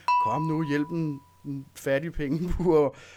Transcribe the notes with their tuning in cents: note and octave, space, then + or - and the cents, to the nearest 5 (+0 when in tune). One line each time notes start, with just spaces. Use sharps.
B5 -5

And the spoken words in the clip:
kom nu, hjælp den fattige penge på